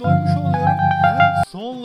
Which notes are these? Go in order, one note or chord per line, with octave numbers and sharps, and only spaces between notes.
G2 D3 F3 F5
G#5
G5
G5
G5
F5
F5